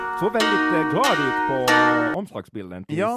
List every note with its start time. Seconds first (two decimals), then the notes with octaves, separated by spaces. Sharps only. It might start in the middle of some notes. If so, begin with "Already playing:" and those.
Already playing: A#3 F#4
0.40 A#3 D#4 F#4
1.04 A#3 D#4 F#4
1.68 A#3 D#4 F#4 A5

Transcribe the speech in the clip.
Såg väldigt eh, glad ut på eh, omslagsbilden till Ja.